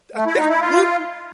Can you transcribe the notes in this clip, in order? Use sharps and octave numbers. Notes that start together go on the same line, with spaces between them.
A3
E4
D#4
E4
F4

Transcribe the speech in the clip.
Até quando